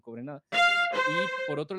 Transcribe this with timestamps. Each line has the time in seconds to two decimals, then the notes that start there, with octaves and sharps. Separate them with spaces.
0.53 F5
0.94 C5